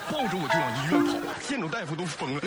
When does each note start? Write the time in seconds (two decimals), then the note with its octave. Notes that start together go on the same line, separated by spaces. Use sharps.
0.19 G5
0.50 E5 A5 A#5 F#6 G#6 B6
0.92 D4 F4